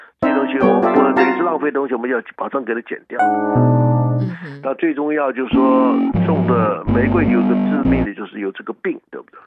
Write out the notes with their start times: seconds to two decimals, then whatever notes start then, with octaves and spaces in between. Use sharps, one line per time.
0.22 C4 D4 D#4 C5 E5
0.60 G3 B3 C#5 G5
0.82 F4 G4 A4 D5 E5
0.95 C4 D#4 G4 A4
1.16 F4 F#4 F5 A5 A#5
3.19 G#2 D4 F#5
3.56 B2
5.53 A#3 C#4
6.14 G#2 F3 F#3
6.87 G1 G2 A3 B3
7.28 G3 B3
7.85 A#1 F3 C4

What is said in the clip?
这些东西我们不等于是浪费东西，我们要马上给它剪掉的。嗯哼，那最重要就是说，种的玫瑰有个致命的，就是有这个病，对不对？